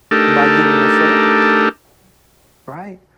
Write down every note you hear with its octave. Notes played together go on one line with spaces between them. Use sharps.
A3 D4 D#4 G4 A4 A#4